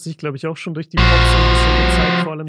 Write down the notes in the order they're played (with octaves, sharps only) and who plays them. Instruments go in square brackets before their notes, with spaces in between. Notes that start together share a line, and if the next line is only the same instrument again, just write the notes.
[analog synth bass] A#1 [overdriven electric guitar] F3 F#4